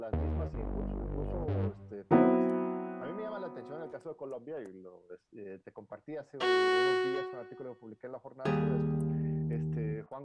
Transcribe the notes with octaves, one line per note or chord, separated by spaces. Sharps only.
D#2
G1
G2
F#3 B3 C4 E4
F#4
D#2 G3 G#4